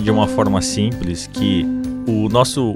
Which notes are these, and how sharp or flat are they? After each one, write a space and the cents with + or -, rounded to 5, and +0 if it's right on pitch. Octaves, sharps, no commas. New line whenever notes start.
C4 -20
C4 -45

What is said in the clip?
de uma forma simples que o nosso,